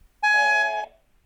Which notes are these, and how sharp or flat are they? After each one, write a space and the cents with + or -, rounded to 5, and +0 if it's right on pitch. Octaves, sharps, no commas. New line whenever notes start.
G#5 +20